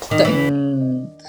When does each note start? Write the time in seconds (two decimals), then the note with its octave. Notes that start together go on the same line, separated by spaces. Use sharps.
0.11 D#3
0.25 E3